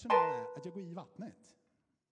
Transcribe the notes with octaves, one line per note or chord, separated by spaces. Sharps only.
A#4 B4 A5 C6